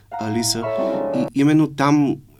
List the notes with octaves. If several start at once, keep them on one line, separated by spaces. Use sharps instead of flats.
F5 F#5 A#5
E4
A4 C#5 E5 B5 C#6 F6
F#3 G3 C4 C#4 D#4 E4
C#3 F3 G#3 D4 D#4 A4
D3 F#3 E4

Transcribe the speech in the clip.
Алиса. И именно там